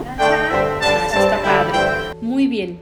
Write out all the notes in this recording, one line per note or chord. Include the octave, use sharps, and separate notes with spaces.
D3 A3 D4 G5
G2 D3 C4 E5
G2 D3 G3 D4 A5
G2 G3 C4 A5
D3 G3 E4 G5
G2 D3 C4 E4 G5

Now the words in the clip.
Ajá. Ah, eso está padre. Muy bien.